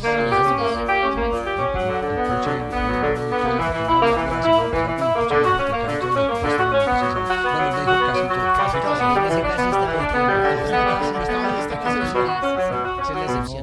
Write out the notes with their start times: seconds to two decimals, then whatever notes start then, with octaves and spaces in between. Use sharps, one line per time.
0.02 A#3
0.16 A#2
0.31 G4
0.45 C#4
0.59 A#3
0.73 A#2
0.88 G4
1.02 C#4
1.16 A#3
1.31 A#2
1.45 G4
1.58 C#4
1.73 F#3
1.87 D3
2.01 D3
2.15 B3
2.30 F#3
2.44 D3
2.58 D3
2.73 B3
2.87 F#3
3.01 D3
3.15 D3
3.29 B3
3.43 A#3
3.58 E3
3.73 E3
3.87 E4
4.02 A#3
4.15 E3
4.30 E3
4.44 E4
4.58 A#3
4.72 E3
4.86 E3
5.01 E4
5.15 A#3
5.30 D3
5.43 F#4
5.58 C#4
5.72 A#3
5.86 D3
6.00 F#4
6.15 C#4
6.29 A#3
6.43 D3
6.58 F#4
6.72 C#4
6.86 B3
7.00 F#3
7.14 F#3
7.29 F#4
7.43 B3
7.58 F#3
7.71 F#3
7.86 F#4
8.00 B3
8.14 F#3
8.29 F#3
8.43 F#4
8.57 G3
8.72 E3
8.85 D4
9.00 B3
9.14 G3
9.28 E3
9.43 D4
9.57 B3
9.71 G3
9.85 E3
9.99 D4
10.13 B3
10.28 G3
10.42 D3
10.56 D3
10.71 B3
10.85 G3
11.00 D3
11.13 D3
11.28 B3
11.42 G3
11.56 D3
11.70 D3
11.85 B3
11.99 F#3
12.14 B2
12.28 F#4
12.42 C#4
12.56 F#3
12.70 B2
12.84 F#4
12.99 C#4
13.13 F#3
13.27 B2